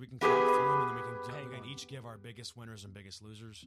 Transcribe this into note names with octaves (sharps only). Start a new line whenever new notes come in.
B3 G4 G#4 B4